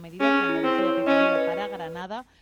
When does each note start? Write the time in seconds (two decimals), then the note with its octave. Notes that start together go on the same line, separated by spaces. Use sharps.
0.20 C#4 G#4
0.49 E4
0.64 C4
0.78 C#5
1.06 C#4 D#5
1.36 B4